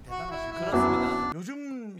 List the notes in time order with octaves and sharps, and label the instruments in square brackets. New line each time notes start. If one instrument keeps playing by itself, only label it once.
[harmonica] F#4
E4
E4
[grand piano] F#2 F#3 B3 E4 [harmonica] D4